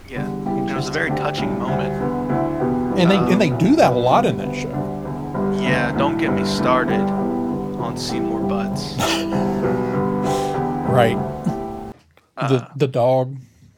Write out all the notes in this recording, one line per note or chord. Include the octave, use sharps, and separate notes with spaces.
E2 D3 G3
E2 E3 G3 E4 G4
D2 D3 G3
D2 D3 A3 D4 G4
B1 A2 G3 D4
D2 D3 G3
E2 D3 B3
D2 D3 A3 E4
E2 B2 B3 G4
G2 E3 B3 D4
B1 B2 B3
B1 A2 E3 A3 E4
B1 B2 B3
E1 D2 D3 G3
D2 D3 B3
D2 D3 G3 D4
E1 E2 D3
G1 G2 D3 G3
E1 D2 D3 A3
B1 A2 E3 A3
G1 G2 D3 G3 E4
E2 D3 A3 E4
G1 G2 G3 D4 G4
E1 E2 E3 B3 G4
G2 D3 B3
E1 E2 B2
G2 E3 A3 E4 G4
G1 G2 G3 E4 G4
E1 E2 D3
G2 E3 G3 E4
E1 D2 D3 G3 E4
B1 B2 G3 B3
G2 D3 B3
D2 D3 B3 G4
E1 E2 D3 B3 G4
G1 G2 D3 A3 G4
D2 D3 A3
A2 A3 E4 G4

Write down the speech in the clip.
Yeah. And it was a very touching moment. and they and they um, do that a lot in that show Yeah, don't get me started on Seymour Butts. right Uh, the the dog